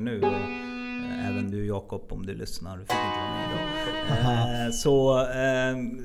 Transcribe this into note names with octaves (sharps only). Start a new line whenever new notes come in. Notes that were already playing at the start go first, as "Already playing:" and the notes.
B3 G4 G#4 G#5
D#4 F#4 B4 F#5 G#5 C6 F#7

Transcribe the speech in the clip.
nu. Och eh, även du Jakob om du lyssnar, du fick inte vara med idag. eh, så eh,